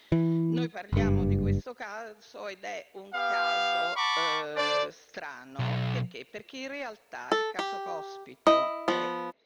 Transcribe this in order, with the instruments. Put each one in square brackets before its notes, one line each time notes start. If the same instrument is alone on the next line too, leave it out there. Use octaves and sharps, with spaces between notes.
[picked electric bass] E3
F#1 G2
[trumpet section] B3 G4 F5
F#5 A5 B5 C#6 D6
D4 C5 D5
[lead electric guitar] B1
[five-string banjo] A4
G4
E4 D#5
F3 B3